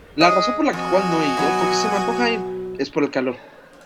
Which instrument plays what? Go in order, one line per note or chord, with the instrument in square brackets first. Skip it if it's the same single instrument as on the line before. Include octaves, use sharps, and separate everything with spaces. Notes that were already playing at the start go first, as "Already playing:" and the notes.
[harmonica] G#3 [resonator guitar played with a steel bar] D#5
[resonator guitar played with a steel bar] F2 [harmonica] F#4 D#5 G#5
[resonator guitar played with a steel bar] B2 F#3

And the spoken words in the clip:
La razón por la que cual no he ido, porque se me antoja ir, es por el calor.